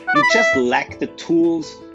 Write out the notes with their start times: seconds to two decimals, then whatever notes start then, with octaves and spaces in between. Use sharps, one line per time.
0.08 F#5
0.15 D5
0.23 B5
0.30 E5